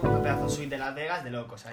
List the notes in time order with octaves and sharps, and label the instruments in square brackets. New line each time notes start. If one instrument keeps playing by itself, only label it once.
[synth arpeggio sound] G#1 A2 D3 F#4 B4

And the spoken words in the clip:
Una pedazo suite de Las Vegas de locos ahí.